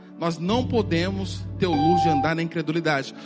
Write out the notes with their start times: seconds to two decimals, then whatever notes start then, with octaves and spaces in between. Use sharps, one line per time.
0.49 A#1 G2
1.73 G5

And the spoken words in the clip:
Nós não podemos ter o luxo de andar na incredulidade.